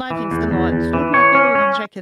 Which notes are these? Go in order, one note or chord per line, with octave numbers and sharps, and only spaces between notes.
E3
E2
E2
E2
E3
C#5
C#4
C#4